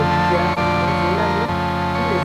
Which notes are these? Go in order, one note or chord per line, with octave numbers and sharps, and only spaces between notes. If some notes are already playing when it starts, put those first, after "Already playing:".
Already playing: F2 D3 F3 A3
A4
C#5
F2 D3 F3 A3 D5
C#5
A#4
F2 C#3 F3 A3
C#5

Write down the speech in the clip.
el día, el mes y el año, y les